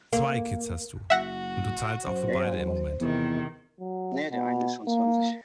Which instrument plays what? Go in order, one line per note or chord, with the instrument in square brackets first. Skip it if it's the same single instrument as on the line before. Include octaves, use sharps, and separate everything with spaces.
[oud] A#3
[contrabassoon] F#1 [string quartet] F#4 [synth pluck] E5 F#5 A#6
[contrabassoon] F#2 [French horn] C5
[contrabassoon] E2 [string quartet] C3 D#3
[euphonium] F#3
B2
A#3